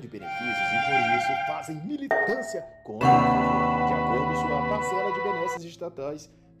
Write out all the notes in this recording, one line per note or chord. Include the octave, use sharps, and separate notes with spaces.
F5 G5
E5
D#2 C3 D4 B4 F#5 C#6 E7